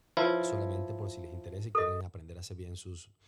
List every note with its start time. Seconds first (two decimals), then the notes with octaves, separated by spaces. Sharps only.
0.17 F3 E4 B4 C#5
1.75 A4 D#5